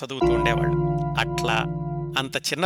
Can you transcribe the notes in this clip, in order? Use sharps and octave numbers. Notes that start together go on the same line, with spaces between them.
A#1 D3 E3 F4 F5 B5